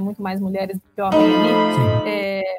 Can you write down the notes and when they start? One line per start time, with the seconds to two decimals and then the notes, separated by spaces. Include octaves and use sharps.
1.12 F3 A3 D#4 B5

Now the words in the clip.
Muito mais mulheres do que homem ali. Sim.